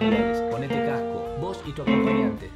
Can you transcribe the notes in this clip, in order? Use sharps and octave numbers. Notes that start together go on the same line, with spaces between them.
A3
A#3
A#3
A3 C4
A3 C4